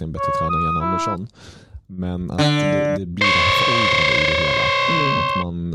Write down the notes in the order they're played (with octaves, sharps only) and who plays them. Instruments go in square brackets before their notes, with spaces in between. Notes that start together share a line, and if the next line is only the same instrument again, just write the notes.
[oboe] C#5
D#6
E4
[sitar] D3
[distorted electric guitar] C5 C#5